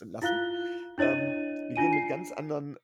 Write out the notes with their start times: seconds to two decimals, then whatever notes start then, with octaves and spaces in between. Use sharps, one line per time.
0.22 E4 F4 F5 F#6 G7
0.98 D4 E4 C#5 D#5 D#7
1.76 D4 F4 G#5 D#7
1.93 C7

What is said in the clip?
entlassen. Ähm, wir gehen mit ganz anderen